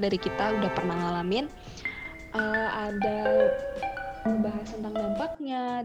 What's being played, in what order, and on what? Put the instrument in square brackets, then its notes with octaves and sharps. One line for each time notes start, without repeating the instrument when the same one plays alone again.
[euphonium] C3 [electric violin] G4 [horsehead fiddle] A4
[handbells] C7
F#6
A6
G5
C5
C#5
G5
F#6
A3
E5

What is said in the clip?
dari kita udah pernah ngalamin. Uh, ada ngebahas tentang dampaknya